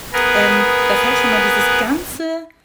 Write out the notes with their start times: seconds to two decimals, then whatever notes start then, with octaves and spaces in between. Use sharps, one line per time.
0.13 B3 G#4 A#4 B4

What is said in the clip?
Ähm, da fällt schon mal dieses ganze,